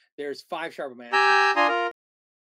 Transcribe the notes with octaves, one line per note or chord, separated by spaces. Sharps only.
G4 G5 G#5 A#5 E6 G6
D4 F4 G#5 A#5 C6 D#6
F4 A#4 A#5